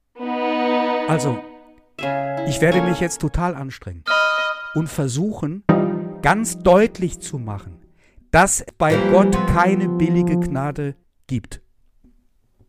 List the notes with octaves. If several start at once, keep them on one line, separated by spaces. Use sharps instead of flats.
B3 D#4
C#3 G#4 E5
E4
A#3 C#4 A4 G#5
D#5 B5 F6
E3 F3 G3 D#4
E3 F3 G3 A#3
B3 C4